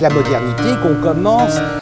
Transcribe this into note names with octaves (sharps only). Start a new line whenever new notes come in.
A#2
A#2
D3
D#3
D3